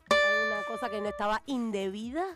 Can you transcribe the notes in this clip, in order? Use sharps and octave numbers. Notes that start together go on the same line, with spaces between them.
D5